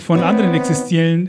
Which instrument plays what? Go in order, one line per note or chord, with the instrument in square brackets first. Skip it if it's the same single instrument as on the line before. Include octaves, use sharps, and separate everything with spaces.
[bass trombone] B3 [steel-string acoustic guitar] C4 D#4 C#5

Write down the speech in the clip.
von anderen existenziellen,